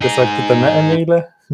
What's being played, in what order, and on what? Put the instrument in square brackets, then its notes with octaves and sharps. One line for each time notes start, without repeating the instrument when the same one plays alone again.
[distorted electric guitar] D#4 G#4